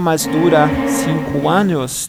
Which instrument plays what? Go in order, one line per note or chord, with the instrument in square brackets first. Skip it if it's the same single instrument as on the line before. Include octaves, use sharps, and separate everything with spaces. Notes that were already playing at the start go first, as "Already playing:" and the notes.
[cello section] D3 A#3 C4 C#4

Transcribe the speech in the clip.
mas dura cinco anos,